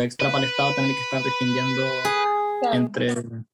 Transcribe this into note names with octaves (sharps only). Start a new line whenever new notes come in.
B4
G#4